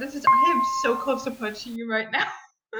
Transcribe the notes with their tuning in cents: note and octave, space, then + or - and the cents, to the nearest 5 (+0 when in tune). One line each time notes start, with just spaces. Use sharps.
C6 +25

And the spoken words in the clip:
This is. I am so close to punching you right now.